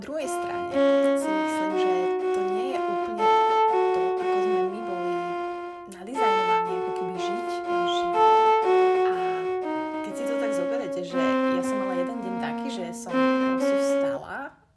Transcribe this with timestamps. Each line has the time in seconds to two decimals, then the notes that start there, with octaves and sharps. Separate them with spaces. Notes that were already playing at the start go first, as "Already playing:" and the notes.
0.23 F4
0.72 C#4
1.22 D#4
1.72 F#4
2.21 F#4
2.71 F4
3.20 A4
3.70 F#4
4.19 F#4
4.69 F4
6.17 A4
6.67 F#4
7.16 F4
7.66 F4
8.15 A4
8.64 F#4
9.14 F#4
9.63 D#4
10.14 C#4
11.12 C4
11.62 C4
12.11 A#3
13.11 C4
13.60 C#4